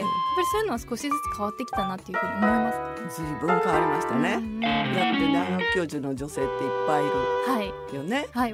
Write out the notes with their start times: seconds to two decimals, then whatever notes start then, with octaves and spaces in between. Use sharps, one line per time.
0.03 C6
1.11 D6
1.73 G5 D6
2.14 A#4 D#5 E5
2.42 E4 B4 D#5 F#5
3.48 G#4 A4 F5
3.72 D#4 F4 G4 B5
4.64 D3 F5
4.84 C3
4.98 E4 F#5
5.13 C#4
5.39 F#2
5.61 A#4
6.34 G4 B4